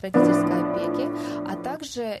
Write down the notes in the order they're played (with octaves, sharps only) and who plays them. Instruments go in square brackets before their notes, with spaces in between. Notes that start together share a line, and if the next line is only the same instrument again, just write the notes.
[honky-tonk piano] A2 F3 B3 D4